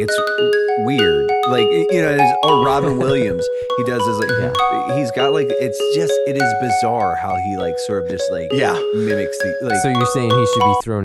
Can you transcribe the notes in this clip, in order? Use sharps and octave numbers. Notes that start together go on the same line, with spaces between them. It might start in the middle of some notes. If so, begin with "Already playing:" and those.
Already playing: G#4
D#5 F#6
D#6
F#6
G#4
G#6
F#5
G#4 F#6
F#5
D#6
G#4
C#5
F#5 G#5
C#6
G#4 B5
B4
B4
B4
B4 C#6
B4 B5
G#6
B4 F#6
C#6
F#5 D#6
C#5
G#4
C#5
G#4
C#5
F#5 F#6
F#5
F#5
F#5
B4
B4
C#5
G#4
G#4
C#5 G#6
C#5 G#6
F#5 F#6
C#6
B4 D#6
B4 C#6
C#6
F#5 B5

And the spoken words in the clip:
it's weird. Like you know, or Robin Williams. He does this like Yeah. he's got like it's just it is bizarre how he like sort of just like yeah. mimics the like so you're saying he should be thrown